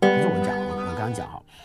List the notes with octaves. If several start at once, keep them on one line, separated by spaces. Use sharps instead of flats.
G3 B3